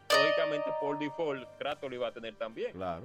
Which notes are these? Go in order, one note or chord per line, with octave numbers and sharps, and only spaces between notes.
D5 D#5 A#5